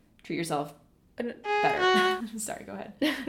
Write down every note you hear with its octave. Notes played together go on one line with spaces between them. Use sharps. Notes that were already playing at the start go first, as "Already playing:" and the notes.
G#4
F#4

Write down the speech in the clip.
treat yourself an, better. Sorry, go ahead.